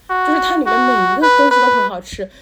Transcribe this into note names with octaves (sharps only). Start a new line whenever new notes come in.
F#4
F#4
B4
B4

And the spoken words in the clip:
就是它里面每一个东西都很好吃。